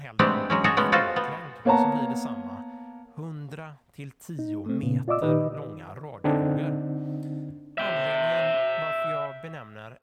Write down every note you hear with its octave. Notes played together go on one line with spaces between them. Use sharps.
G#3 A3 B3 C4 D4 G4
F#3 G#3 C#4
F#4 G#4 A4 C#5 D#5
G#3 A3 B3 C#4
F4 F#4 A4 C5 F5
B3
A#3 B3 C#5 F#5 A5 A#5
D#4
A3 C4
A#2 C#3 B3
F4 D5 D#5 D6 E6
A#2 D#3 D#4 G4 B4 D#5
D3 C4 D4 D#4
E5 G5